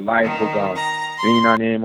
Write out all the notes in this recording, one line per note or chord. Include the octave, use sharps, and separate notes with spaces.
D#3
A#5
C6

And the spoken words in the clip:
life, O God. In the name